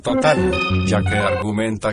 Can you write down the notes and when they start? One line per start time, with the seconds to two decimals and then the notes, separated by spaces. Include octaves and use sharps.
0.10 C4
0.24 A5
0.37 F#3
0.53 D#6
0.70 F#2
1.06 F#5
1.20 C5